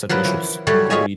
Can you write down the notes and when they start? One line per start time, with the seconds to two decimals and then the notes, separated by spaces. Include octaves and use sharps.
0.09 F3 F#3 A#4 B4
0.25 E3
0.67 F#3 G3 A3 G4 C#5 D5
0.90 F4 G#4 C#5 D#5 E5 G#5